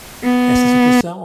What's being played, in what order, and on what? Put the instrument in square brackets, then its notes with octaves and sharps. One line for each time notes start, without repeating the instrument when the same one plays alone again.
[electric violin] B3